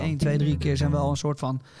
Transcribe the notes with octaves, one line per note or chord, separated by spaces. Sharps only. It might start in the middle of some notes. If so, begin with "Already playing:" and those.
D3 E3 G#3
E3
E2
D3
E2 E3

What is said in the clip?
1, 2, 3 keer zijn wel een soort van